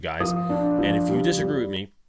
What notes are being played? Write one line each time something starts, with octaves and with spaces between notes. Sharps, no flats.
F3 D#6
D4
F3
G3
G3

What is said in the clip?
guys. And if you disagree with me,